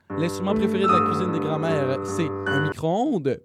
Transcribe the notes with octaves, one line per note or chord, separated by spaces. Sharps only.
G2
A3
E6
G2 D#6
G2
G2
G2
G2 F#6